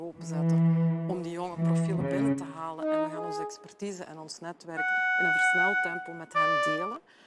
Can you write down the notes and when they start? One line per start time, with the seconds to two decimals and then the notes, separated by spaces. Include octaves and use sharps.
0.17 E3
1.55 E3
1.98 C#3
2.81 D#4
3.16 G#4
4.78 F#5
6.36 D5